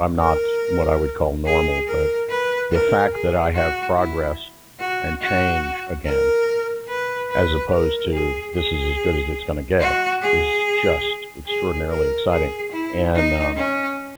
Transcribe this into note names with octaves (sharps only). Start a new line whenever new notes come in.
A#4
G#4
A#4
B4
A#4
G#4
F#4
E4
F#4
F#4
A#4
B4
B4
A#4
G#4
G#4
F#4
G#4
G#4
A#4
G#4
E4
D#4
C#4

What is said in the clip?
I'm not what I would call normal, but the fact that I have progress and change again, as opposed to this is as good as it's going to get, is just extraordinarily exciting. And um,